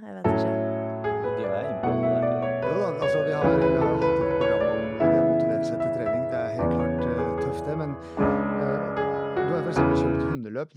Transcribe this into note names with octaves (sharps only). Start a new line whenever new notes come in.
A2 F#3 C#4 E4 A4
G#4
B4
D5
E5
B2 A3 E4 F#5
E5
D5
C#5
B4
C#5
D2 C#3 E3 B4
B4
A4
B4
C#5
B4
C#5
D5
C#3 E3 B3 E4 E5
E5
E5
E5
E2 C#3 E3 B3 D5
C#5
B4
G#4
G#4
C#2 C#3 G#3 D4
G#4
F#4
E2 C#3 E3 B4